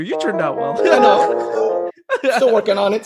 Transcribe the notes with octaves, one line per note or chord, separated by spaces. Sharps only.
D#3
E4
A#3
G#2
G#4
E3
A#2
A2
F3